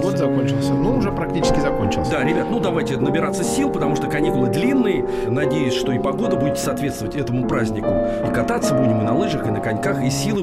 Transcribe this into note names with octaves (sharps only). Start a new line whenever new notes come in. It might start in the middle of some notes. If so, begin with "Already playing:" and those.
Already playing: C#3 C#5
C#3
F#2
F#2
D#2 C5
D#2
D#2 A#4
F1
G3
D#2
D#2
G3
B2
B2
B2 C5
C#2
B1 C#5
B1
F3
A2
B1 D5
B1
A2 D#5
B1
E1
C#3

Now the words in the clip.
год закончился. Ну, уже практически закончился. Да, ребят, ну давайте набираться сил, потому что каникулы длинные. Надеюсь, что и погода будет соответствовать этому празднику. И кататься будем и на лыжах, и на коньках, и силы